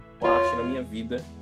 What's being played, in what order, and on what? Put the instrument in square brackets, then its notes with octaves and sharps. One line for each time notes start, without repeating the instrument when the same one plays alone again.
[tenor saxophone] F4 [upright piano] C#5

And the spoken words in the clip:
com a arte na minha vida